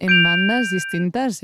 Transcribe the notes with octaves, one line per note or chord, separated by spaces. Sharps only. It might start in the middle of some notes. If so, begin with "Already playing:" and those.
G6 D7 F7